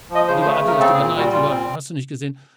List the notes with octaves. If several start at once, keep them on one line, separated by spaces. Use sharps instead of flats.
F3
D#5
C#3 C5
C5
A3
B4
C#3 A#4
C4 A4
G#4
A#2
G3 F#4
A#2 F4
C4